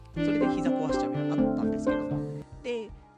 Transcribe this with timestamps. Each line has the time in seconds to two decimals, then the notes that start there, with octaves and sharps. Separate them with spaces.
0.16 E3 D4
0.41 C4 G4 C5
0.66 C4 D4
0.89 G4 C5
1.14 D3 D4
1.38 A3 C4
1.62 A3
1.87 D4 C5
2.11 D3